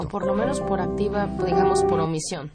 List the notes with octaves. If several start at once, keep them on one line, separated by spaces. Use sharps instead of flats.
C2 C5
C3 E3 D5
C2 G4
C3 E3
C2
C3 E3
C2 F#4
G4
C3 E3 F#4
G2 G4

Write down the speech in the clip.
O por lo menos por activa, digamos, por omisión, ¿no?